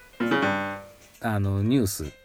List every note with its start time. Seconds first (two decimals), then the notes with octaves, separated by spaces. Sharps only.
0.20 A#2
0.31 C#3
0.42 G2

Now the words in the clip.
あのニュース